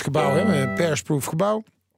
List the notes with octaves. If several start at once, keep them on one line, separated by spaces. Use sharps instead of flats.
G2 G3 G4 B4 E5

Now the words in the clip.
gebouw, hè, een persproof gebouw.